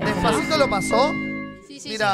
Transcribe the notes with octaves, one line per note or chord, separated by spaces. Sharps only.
A1 F2 C#3
A5
G#1 C7
C#5